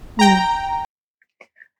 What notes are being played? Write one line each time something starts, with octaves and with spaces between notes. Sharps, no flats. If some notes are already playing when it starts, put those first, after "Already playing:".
G5 A#5